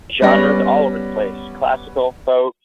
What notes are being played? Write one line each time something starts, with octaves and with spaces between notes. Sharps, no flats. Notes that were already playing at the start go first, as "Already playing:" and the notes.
G3 B3 C#4 D5 A#6